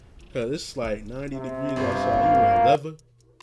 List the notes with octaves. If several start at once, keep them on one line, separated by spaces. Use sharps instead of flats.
C3
G1 F3 C4 F4 B5
A#3